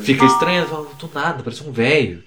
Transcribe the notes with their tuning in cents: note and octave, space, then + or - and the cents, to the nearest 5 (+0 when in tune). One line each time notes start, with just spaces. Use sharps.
F#5 +45 A#5 +10 D6 +15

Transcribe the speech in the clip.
Fica estranho, fala, do nada, parece um velho.